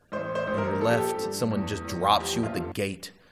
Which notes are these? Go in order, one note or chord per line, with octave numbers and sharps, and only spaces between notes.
A1 C5
C5
A1
A#4
F3 A4
G4
A4
G2
E2
E2
F3 G4
F4
D3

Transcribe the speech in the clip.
and you're left, someone just drops you at the gate